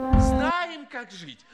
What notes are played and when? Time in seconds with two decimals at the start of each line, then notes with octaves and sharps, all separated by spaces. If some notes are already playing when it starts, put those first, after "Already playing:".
Already playing: C4
0.13 A3